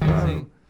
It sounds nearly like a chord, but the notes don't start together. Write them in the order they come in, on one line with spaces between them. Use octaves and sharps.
D#3 F#3 E2